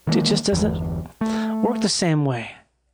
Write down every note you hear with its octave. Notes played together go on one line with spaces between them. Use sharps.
D#3 E3 G#3 A#3
G1 E2
A3